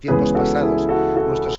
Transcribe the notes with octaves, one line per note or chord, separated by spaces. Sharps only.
C#2 C#3 E3 G#3 B3 G#4 B4
F#4 A4
E4 G#4
F#4 A4
F#4 A4